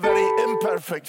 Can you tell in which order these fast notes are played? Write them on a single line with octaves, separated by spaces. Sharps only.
A4 G4 B5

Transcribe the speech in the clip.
very imperfect